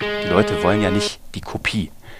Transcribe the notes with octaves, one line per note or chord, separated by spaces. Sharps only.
G#3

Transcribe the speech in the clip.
die Leute wollen ja nicht die Kopie.